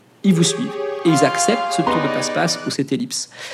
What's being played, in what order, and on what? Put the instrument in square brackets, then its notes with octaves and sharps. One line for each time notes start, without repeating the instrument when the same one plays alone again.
[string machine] G4 G#4 C#5
[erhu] F4 [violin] F5
[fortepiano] B3 A#5 C6 [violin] D#4 [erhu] D5
[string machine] F#6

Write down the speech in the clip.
ils vous suivent et ils acceptent ce tour de passe-passe ou cette ellipse.